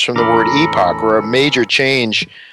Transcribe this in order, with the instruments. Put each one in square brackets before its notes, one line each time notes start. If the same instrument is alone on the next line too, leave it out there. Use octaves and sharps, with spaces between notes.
[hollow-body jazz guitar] E2 A2 D3 [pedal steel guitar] C#4 A#4 [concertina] A4 [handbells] B5 D6